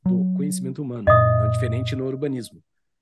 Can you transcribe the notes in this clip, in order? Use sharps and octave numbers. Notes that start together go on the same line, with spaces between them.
F#3
F#2 A#2 D#5 E5 D#6